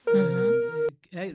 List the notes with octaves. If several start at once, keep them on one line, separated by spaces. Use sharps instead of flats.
A#4